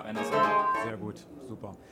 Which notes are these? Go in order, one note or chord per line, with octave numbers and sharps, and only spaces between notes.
A#3 G#4 C5 C#5
D3 A4 C5 E5
G#3 G4 D#5
G4
E4 A4 C#5